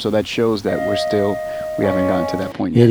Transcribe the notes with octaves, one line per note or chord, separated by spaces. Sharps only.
D#5 F5
C#4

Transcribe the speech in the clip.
So that shows that we're still we haven't gotten to that point yet.